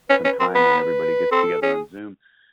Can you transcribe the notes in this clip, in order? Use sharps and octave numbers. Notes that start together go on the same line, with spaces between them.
C#4 B4
C#4 B4
C4 A#4
B3 B4
C4 A4
C#4 G#4